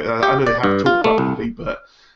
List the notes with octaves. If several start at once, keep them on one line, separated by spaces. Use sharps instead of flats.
G4
D5
G2
F4
A3
C2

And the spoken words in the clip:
Uh, I know they have talked about Poppy, but